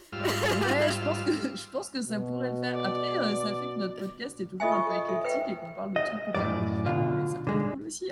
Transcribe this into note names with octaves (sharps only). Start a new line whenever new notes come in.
G#2 G3 F4 E6 F6
B2
D5
F4 A4 D#5 E5 G#5
C#6
A4 D#5
A4 E5
B4 E5 G5
D#5
F#2 A2 E3 F#3 D5
B2 D3 F4
D3 G#3